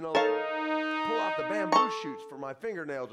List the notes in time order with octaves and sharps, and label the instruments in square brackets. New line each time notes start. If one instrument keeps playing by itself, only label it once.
[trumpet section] D#4 [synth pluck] A4 C#5 [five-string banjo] A#4 F5
[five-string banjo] A4 A#5 [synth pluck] C#6